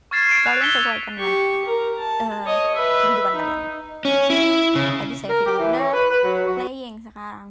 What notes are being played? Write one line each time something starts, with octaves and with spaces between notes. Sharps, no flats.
C#6 F6 G#6 A6 C7 E7
D7 D#7
F#6 F7
E6 B6 C#7 G7
G4 C#6
A#4
A5
C#5 D#5
B4 E5
D#4
C#4
E4
C#3
A#4
G4
E3
C#5
B4
B4
F#3
F#4